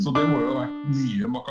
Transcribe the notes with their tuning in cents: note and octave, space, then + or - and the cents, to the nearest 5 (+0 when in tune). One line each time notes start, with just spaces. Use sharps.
D4 +0 D6 +0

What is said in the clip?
Så det må jo ha vært mye